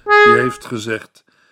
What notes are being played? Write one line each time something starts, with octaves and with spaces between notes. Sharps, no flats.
G#4